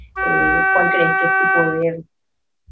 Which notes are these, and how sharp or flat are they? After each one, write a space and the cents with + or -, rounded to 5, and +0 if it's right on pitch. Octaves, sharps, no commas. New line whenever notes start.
G4 -40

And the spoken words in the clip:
eh, cuál crees que es tu poder